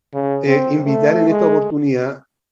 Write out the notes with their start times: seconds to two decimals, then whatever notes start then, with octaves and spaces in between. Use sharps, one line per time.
0.14 C#3
0.47 C4
0.86 A3
1.30 G#3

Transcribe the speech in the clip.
eh, invitar en esta oportunidad